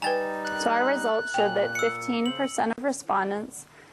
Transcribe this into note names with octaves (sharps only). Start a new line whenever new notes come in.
G3 D#4 B4 G5 G#5 A#5 A6
F#6
A#2 G5 G#5
E6 C#7
C#3 C5 F#7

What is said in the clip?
So, our results showed that 15% of respondents